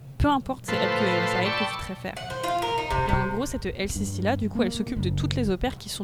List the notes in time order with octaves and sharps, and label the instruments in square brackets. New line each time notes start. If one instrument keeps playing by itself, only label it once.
[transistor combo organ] A2 F3 A4 B4 C5
D5 G5 A5 B5 C#6 E6
[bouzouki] F#5
C5
F4
A#4
D#4
C3
C3
[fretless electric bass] G2
A#3
F#1